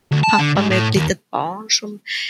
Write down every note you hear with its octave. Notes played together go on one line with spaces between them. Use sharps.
D2
A5
D3
G#2
A2
D#2